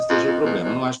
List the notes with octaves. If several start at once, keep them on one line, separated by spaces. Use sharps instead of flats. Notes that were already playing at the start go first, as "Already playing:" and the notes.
Already playing: D#5
F2
F2
E2
E2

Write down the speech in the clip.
esteja aí o problema. Não acho